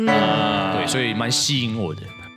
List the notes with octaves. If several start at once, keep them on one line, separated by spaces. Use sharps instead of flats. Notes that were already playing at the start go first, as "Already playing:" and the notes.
D3 D4 C#5 F#5 B5 B6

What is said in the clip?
啊，嗯，对，所以蛮吸引我的。